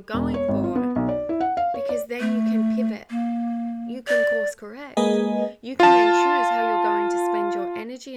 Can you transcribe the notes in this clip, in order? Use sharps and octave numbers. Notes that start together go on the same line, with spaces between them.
E1
C#5
G#1
F4
B3
B1
D5
E4
F#5
F5
C#5
D5
A3
A#3
D5
G#3 A#3 G#4 B4 D#5 G#5
F4 A5